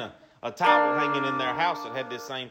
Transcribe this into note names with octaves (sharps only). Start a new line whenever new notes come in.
A#3 D4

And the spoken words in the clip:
a a towel hanging in their house that had this same